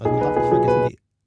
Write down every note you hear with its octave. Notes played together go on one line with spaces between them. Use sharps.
B1 G#4
B1 B4
B3 G#4
F#3 G#4
B2 B4